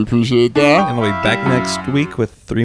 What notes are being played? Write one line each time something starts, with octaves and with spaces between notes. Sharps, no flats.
D4 D5
G#4 B4 G5 C#6
E4 E5 F5
G3 E7
F#2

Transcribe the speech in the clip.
appreciate that. And I'll be back next week with three